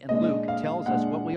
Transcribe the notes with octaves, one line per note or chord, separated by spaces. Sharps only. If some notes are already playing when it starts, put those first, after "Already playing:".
A#2 G#3 D4 D#5
F5
A#2 G#3 D4 F#5